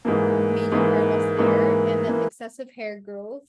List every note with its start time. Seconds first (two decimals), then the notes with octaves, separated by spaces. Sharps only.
0.05 G#2 E3 A#3
0.72 G#2 E3 A#3
1.38 G#2 E3 A#3
2.07 E3 A#3